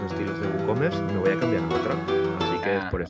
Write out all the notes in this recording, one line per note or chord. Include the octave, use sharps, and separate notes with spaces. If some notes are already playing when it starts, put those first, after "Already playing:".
Already playing: F#2 F#4
E3
E3
G2
G2
G2
E3
E3
E3
E3 E4
F#2
F#4
E3 E4
F#2
E3 G4
F#2
E3 A4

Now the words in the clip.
estilos de WooCommerce, me voy a cambiar a otra. Así que es por Ajá.